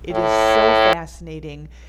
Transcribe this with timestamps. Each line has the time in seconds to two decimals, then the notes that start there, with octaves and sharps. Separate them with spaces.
0.11 A2